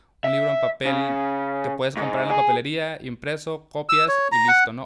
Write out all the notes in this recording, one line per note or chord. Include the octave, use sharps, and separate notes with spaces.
E5
C#3
G#2
G#4
E6
C#5
A#5
F#5